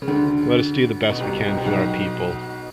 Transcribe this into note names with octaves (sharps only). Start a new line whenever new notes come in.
C#3
D2 D3
B2
C2 C3
B2
C3
B1 B2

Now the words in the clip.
Let us do the best we can for our people,